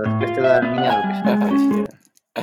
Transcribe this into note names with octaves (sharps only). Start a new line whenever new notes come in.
A2
F4
E5
B3
F#5
G#5
G3
G#3
C#4
G#3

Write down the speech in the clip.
después te daba miedo que se te apareciera.